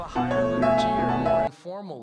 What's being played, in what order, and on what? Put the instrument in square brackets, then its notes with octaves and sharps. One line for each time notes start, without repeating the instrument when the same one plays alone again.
[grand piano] B2 F#5 A5
C#5
A3
B2
E5 G#5
A3 E5 G#5
B2
F#5 A5
B2
E5 G#5